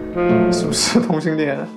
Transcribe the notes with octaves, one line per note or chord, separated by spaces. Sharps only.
F3
A#2 F#3 A3